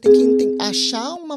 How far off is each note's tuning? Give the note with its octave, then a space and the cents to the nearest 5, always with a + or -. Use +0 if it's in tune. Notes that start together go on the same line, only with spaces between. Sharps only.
C4 -15 G#4 +0